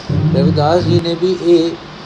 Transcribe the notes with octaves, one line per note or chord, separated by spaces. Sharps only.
D3 F3
G2 D#3
F3
G2 D3
A2 D#3